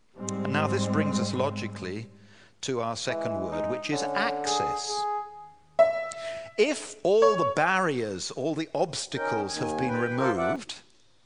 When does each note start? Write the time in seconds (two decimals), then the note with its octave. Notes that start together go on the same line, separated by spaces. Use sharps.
0.17 G#2 G3 G#3 C4
3.09 E3 G#3
3.52 D#4
3.92 D3 C#4
4.46 G#4
4.88 G#4
5.79 E5
7.22 C#5
9.15 C#4 D#4 A#4 G5
9.49 D#2 D#3 G#5
9.87 B4 G5
10.17 F4 G4 A4 A#4 C5 G5
10.36 D5 E5 F#5